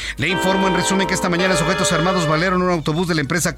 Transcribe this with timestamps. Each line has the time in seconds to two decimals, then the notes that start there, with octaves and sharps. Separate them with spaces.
0.29 A3 C4 E4 G4 D5 A#5
1.39 G#4 D5 A#5 E6 F6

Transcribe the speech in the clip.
Le informo en resumen que esta mañana sujetos armados valeron un autobús de la empresa